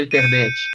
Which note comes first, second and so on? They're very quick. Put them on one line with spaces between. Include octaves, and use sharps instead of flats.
D#7 C#7 G6